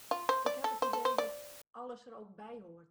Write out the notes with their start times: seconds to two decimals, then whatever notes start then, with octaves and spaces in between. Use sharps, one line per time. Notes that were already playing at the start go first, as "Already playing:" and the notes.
0.11 F4
0.29 C5
0.46 D5
0.64 A4
0.82 C5
0.93 A4
1.05 C5
1.18 D5